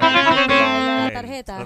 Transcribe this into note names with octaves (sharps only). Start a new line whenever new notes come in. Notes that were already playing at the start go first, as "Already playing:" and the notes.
C4 E4
C#4 F4
E4
C4
C#4
C4 C#4